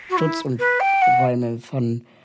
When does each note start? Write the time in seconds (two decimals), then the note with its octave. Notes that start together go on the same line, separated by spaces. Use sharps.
0.09 F#4
0.17 E4
0.59 B4
0.80 G5
1.01 F#5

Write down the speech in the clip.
Schutz und Räume von